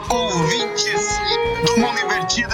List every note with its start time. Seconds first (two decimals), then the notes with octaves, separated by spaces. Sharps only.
0.10 B4
0.36 A#4
0.59 G#4
0.95 G#4
1.31 A#4
1.55 A#4
1.80 G#4
2.03 F#4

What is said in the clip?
ouvintes do Mundo Invertido.